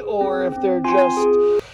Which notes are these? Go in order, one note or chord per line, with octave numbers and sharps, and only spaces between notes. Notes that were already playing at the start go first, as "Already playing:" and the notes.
Already playing: G#4
C4
C4
F4 G#5 C6
G#4